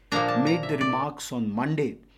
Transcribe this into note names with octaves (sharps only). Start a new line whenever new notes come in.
A#2 F3 A#3 D4 A#5
A5
A#5
E5
D5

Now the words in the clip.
made the remarks on Monday